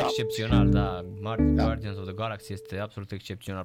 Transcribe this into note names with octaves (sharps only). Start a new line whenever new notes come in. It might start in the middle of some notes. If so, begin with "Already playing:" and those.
Already playing: A4
B1 B2 G3 D4
D2 D3 B3 D4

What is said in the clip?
Excepțional, da. Mar- Da. Guardians of the Galaxy este absolut excepțional.